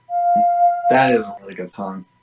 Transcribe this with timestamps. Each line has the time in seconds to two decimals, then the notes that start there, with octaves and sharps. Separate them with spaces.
0.10 F5